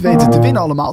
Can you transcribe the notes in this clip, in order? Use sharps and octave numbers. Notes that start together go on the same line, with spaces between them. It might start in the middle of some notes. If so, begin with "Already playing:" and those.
A#3
D#3
A#3
A#2